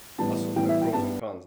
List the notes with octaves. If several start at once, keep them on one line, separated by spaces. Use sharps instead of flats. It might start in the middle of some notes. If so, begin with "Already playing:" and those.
A2 E3 G3 B3 A5
A2 E3 G3 B3 G5
E5
G5
G2 G3 B3 A5